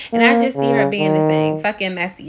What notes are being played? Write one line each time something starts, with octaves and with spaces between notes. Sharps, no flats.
A#3
C#3
D#3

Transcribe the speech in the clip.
And I just see her being the same. Fucking messy.